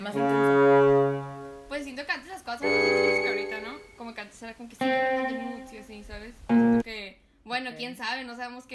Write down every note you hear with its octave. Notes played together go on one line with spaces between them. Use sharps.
C#3
G2 G#4 C#7
C4
A#2